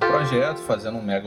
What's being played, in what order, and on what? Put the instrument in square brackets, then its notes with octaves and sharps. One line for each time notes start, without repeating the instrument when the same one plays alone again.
[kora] F4 G4 A4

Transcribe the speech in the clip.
projeto, fazendo um mega